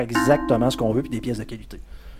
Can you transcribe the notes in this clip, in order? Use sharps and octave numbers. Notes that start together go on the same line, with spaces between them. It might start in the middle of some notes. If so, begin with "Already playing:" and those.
C4 D#4 E4 C6 G6 A#6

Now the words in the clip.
exactement ce qu'on veut, puis des pièces de qualité.